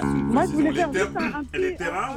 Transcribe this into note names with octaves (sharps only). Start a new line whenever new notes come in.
C#2